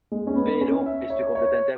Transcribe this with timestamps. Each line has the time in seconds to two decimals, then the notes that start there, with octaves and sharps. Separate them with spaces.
0.12 G#3
0.27 C#4
0.35 B3
0.61 C#4
0.86 E5
1.10 C#5
1.35 C#5